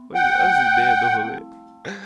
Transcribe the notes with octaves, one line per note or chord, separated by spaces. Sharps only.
F#5 G5